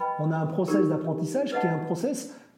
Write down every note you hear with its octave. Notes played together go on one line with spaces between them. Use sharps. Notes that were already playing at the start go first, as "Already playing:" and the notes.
Already playing: B4 D#5 G5 B5
D#4 G4 A#4
B4 D#5 F#5 A5